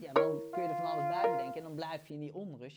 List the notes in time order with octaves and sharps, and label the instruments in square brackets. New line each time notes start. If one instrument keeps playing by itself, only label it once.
[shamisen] E4 A#4 C#5
[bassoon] F4
[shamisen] A#4